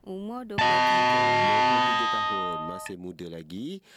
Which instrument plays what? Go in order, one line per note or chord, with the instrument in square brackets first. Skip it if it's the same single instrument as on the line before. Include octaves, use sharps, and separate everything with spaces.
[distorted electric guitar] D#5 A5